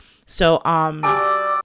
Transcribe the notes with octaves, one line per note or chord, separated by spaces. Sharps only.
G3 F#4 D5 G#5 A5 D6 E6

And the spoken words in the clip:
So um